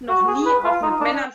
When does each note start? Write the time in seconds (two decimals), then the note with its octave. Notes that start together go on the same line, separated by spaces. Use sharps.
0.09 F#4
0.28 G#4
0.46 B4
0.64 F4
0.82 D#4
1.01 D4